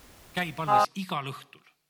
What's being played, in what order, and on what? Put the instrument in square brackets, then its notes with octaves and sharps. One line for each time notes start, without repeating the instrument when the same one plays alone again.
[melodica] G#3 C4 G#4